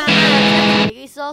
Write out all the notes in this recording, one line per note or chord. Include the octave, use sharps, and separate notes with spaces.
G#2 E3